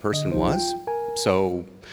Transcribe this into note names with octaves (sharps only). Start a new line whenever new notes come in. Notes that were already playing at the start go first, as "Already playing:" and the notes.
D3 D#5
C2 F3 D#4 C5
F4 G5
A#4 G#5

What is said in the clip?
person was. So